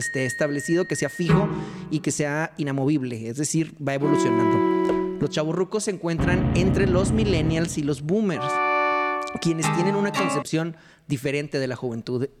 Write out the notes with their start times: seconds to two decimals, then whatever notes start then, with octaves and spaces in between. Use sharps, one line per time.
0.02 A#6
1.29 C2 D#3 E3 F#3 G#3
4.03 F#3 E4
6.19 F1 B1 E2 C#3
8.34 D4 F#4 D5
9.63 D#3 G#3 G4 A4
10.14 C4 C#4 C#5 D5 E5 A#5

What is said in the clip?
esté establecido, que sea fijo y que sea inamovible, es decir, va evolucionando. Los chaburrucos se encuentran entre los millennials y los boomers, quienes tienen una concepción diferente de la juventud.